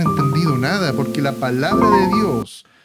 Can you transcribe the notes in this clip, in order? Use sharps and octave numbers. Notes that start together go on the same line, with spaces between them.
G2 D#3 G3 D6
D#6
D#6
D6
A#2 A3 C4
C2 A#2 F3 C4 D6
C6
A#5
A5
D6